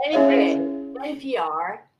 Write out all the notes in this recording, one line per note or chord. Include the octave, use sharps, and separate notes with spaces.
C#4 E4 G#4 C#5 E5 F5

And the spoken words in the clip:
NPR, NPR